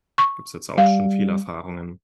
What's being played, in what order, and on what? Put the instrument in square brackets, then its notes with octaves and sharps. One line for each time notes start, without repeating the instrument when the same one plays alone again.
[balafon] C#6
[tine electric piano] G3 [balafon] F5